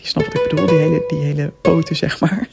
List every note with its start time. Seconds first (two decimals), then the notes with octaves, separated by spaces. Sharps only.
0.20 A4
0.36 B4
0.57 C#5
0.68 B4
1.65 C#5